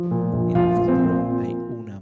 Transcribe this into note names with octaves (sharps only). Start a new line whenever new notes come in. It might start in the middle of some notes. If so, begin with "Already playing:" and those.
Already playing: F3
A#2
A#1
A#1 F4
F3
C4
A#2